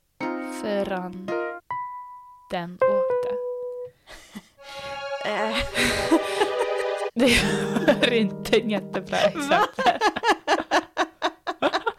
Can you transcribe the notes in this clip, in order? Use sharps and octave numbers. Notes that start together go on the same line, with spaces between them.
C4 D#4 F4 C#7
F4 A#4 D#5
B5
C5
B4
C#5 G#5 F6
G4 G#4 B4 D5 D#5
D#3 G3 G#3 A#4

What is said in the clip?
förrän den åkte. Eh, Det var inte en jättebra exempel.